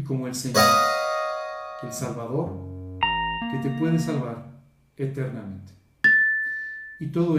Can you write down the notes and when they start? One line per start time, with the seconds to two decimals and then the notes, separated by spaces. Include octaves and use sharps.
0.55 B4 C#5 D#5 F5 F#5
2.46 F#2
3.03 A1 A#5
3.42 A#3
6.04 A6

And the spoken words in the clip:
como el Señor, el Salvador, que te puede salvar eternamente. Y todo